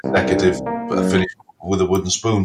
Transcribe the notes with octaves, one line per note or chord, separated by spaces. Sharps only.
C2
A#3